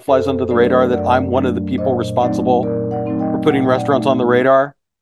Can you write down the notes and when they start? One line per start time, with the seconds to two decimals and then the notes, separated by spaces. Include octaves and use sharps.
0.08 F#2 A4 C5
0.50 F#3 A3 D4 A#4 D5
0.93 F#2 D5 F#5
1.36 F#3 A3 D4
1.78 A#2 C5 D#5
2.21 F#3 A3 C4 D#4 D5 F#5
2.63 A#2 A#4 D5
2.91 D5 F#5
3.06 F#3 A3 C4 D#4
3.19 D#5 G5
3.48 A#2 F#5
3.62 G5
3.75 D5 F#5
3.91 A3 D#4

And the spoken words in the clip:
flies under the radar that I'm one of the people responsible for putting restaurants on the radar.